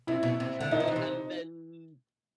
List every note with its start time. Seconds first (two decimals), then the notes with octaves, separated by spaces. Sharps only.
0.07 C3 E4
0.23 B2
0.40 C3
0.61 D3
0.71 D#3 D#4
0.80 F3
0.88 E3
0.96 C3